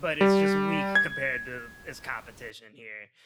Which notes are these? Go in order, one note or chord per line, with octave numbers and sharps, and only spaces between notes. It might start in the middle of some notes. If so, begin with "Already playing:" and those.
G3
G#6